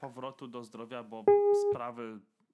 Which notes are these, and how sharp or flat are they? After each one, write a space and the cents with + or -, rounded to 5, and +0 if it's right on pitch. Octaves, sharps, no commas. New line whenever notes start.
G#4 -30